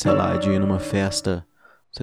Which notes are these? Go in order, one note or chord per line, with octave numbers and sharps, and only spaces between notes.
D#3 D4 C#5 E6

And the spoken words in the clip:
sei lá, de ir numa festa, você